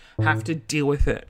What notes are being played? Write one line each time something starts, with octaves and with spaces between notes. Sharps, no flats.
A2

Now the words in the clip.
have to deal with it.